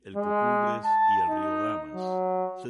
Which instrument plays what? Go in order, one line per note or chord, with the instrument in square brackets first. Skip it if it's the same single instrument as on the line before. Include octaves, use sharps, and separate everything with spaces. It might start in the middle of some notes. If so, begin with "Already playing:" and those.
[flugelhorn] G#3
A5
D#4
F#3